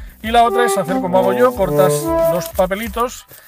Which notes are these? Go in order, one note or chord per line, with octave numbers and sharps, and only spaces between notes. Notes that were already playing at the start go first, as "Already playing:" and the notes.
G4
C4
B2
D3
E4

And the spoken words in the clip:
Y la otra es hacer como hago yo, cortas los papelitos